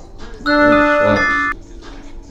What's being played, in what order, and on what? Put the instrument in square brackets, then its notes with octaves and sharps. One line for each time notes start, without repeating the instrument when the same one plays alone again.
[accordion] D4 [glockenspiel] E6 F#6
[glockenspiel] D#6 D#7
D6 A6 C7